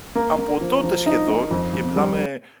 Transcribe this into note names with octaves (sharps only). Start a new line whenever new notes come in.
A#3
A#3
F3
F3
D#4
D#4
F2
F2
G3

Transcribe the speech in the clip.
από τότε σχεδόν, και μιλάμε